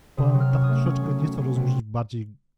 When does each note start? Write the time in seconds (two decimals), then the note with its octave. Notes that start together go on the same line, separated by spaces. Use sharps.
0.17 C3 D#6
0.34 F#3
0.40 F6
0.52 C#4 C#6
0.63 D#6
0.69 A3
0.85 C#4 C#6
1.04 F#3
1.21 C#4
1.37 C#4
1.55 C3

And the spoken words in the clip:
powiem tak troszeczkę nieco rozłożyć bardziej